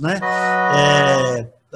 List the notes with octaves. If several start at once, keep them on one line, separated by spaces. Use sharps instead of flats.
F#3 F#4 B4 D#5